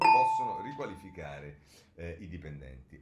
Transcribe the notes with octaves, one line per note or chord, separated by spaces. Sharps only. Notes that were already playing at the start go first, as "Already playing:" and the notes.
A5 A#5